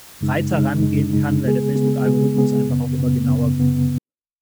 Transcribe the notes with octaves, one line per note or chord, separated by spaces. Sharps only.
F#2 C#3 G#3 D#4
F#2 C#3 G#3 D#4
F#2 C#3 G#3 D#4
F#2 C#3 G#3 D#4
C#3 G#3 B3 G#4
C#3 G#3 B3 G#4
C#3 G#3 B3 G#4
C#3 G#3 B3 G#4
F#2 C#3 B3
F#2 C#3 B3
F#2 C#3 B3
F#2 C#3 B3